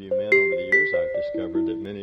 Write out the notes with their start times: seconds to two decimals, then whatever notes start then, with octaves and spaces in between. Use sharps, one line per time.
0.11 C5
0.32 G4 C7
0.52 C5
0.72 G4 B6
0.94 C5
1.14 D5
1.34 E4
1.55 E4